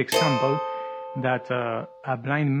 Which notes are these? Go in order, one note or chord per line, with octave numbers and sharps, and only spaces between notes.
A4 C5 D#5